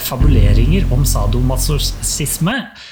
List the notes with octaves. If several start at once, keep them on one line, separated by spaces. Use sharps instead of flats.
F1 F4